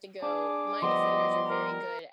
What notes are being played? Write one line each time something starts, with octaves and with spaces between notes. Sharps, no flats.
D4 G#4 D6
F3 G3 B3 D#5 C6
A#4